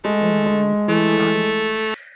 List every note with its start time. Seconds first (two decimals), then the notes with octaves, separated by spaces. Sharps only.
0.04 G#3 A3
0.46 G#3
0.88 E3 A3